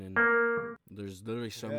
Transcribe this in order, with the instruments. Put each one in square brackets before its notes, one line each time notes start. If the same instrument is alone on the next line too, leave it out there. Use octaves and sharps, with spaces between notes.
[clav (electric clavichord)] A#3